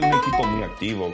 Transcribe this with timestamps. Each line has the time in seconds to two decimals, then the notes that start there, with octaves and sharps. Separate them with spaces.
0.02 F#4
0.12 B4
0.22 C5
0.33 F#4
0.43 E4